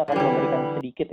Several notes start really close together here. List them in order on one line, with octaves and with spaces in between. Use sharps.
D3 E3 G3 E4